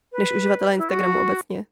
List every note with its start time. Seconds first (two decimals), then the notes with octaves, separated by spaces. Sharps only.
0.12 B4
0.78 E4
0.89 F#4